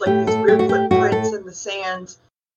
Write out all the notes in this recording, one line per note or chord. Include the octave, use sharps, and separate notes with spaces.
A2 A3 G4
A4
A2 A3 G4
F#4
G4
A2 A3 F#4
A4